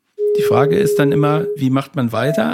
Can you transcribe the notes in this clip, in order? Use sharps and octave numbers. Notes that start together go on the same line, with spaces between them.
G#4
E5